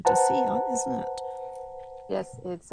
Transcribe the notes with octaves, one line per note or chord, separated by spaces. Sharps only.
B4 C5 F#5 A5 A#5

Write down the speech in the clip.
to see, isn't it? Yes, it's